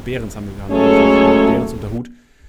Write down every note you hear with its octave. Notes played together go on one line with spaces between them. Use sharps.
F#3 G#3 A3 C#4 G#4 A4 C#5